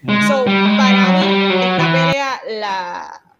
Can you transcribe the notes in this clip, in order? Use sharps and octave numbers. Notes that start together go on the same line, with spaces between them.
G#3
G3
G#3
G3
F#3
G3
F#3
E3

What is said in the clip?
So, para mí esta pelea la,